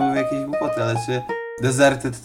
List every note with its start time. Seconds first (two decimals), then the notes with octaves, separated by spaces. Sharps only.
0.01 F#5
0.16 D#5
0.53 D#5
0.67 D#5
0.95 G#5
1.29 A#4